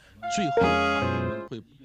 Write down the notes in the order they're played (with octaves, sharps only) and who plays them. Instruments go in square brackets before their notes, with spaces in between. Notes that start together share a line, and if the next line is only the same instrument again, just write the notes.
[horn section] F5
[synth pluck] F2 A#4 [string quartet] G#3 C#4 G#4
[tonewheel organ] F#2 B2 [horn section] E4 F4 C5